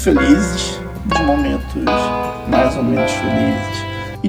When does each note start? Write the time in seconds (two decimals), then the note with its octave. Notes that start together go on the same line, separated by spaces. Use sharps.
0.16 F3 G3 B4 C#5 F5
1.11 C#5 G#5
1.87 G#3 B3
2.53 G#3 E4
2.97 C4 D4 E4 C5 E5 F5 D7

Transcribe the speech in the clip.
felizes, de momentos mais ou menos felizes e